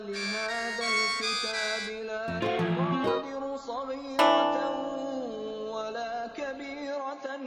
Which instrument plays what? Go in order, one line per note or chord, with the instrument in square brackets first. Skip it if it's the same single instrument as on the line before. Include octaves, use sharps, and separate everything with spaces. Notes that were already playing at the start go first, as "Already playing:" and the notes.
[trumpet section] D#4 F4 G4 A4 C#5 D6
G#3 A3 A#4 C#5 A#5
C4 E5 F5 C#6
C5 F#5 G#5 D6 D#6
C5 C#5 F#5 G#5 B5 D6
[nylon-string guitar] F2
[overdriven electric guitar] F4 F#4 [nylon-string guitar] C5 F5
[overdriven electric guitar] G#2 E3 [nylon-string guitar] F3
[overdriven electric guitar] C4
[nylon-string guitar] F#4 A#4 B4 [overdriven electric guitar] D#5
[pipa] E3 A3 D4